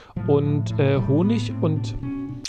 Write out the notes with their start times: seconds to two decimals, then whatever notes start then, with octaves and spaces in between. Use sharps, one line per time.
0.16 A2 F3
0.43 A2
0.70 A2
0.96 A2 G3
1.23 A2 B3
1.49 A2 C4
1.76 B2 D4
2.03 B2 C#4
2.29 B2 D4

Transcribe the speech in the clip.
und äh, Honig und